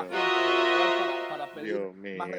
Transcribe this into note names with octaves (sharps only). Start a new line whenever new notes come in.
F4 F#4 A#4 C5 D#5 E5